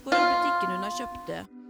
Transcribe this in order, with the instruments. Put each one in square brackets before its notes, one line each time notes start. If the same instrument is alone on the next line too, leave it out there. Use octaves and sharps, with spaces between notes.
[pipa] F4